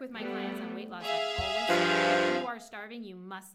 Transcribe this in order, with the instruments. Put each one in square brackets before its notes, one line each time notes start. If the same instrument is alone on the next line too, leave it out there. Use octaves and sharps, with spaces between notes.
[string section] G3 A3 B3
G#4 E5 F5
[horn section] G2 F3